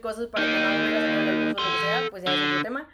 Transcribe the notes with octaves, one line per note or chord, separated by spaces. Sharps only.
A#3 D#4
A4 C6
D3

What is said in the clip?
cosas para que no hubiera salido a la luz o lo que sea, pues ya es otro tema.